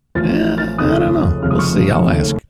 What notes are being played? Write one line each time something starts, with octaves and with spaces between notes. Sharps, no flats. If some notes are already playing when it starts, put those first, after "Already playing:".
A1 A2 F3 F6 A6
F6 A6
F1 D#2 C#3 A3 D#6 F#6
F1 D#2 C#3 F6
D#6
C#6 F6
D#2 C#3 A3